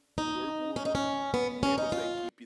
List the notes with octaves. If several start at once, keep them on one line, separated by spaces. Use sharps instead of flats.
D#4
C#4
D#4
C#4
B3
C#4
D#4
F4